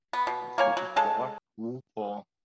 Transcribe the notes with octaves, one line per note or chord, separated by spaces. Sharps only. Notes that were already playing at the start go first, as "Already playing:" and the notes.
B3
B2
A#3 C#5 G#5
F#3
C#3 G#3 A4